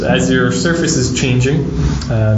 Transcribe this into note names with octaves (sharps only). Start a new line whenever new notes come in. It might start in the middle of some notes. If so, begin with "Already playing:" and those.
E3 F#3 A3 C4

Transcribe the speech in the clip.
as your surface is changing. Uh,